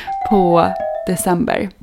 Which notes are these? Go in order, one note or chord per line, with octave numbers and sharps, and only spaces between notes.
G5
F#5
G5
F#5
F5
E5
D#5
E5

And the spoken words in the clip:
på december.